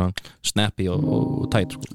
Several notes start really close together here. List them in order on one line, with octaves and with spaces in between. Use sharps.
D3 D#3 C4 D#4